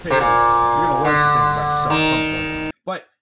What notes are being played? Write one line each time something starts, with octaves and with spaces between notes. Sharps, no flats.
C3
A#2
D3
D#3